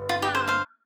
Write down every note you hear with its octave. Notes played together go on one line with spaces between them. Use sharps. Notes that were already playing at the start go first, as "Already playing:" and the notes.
Already playing: G1 G2
F4
G4
C5
C5 F5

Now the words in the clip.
那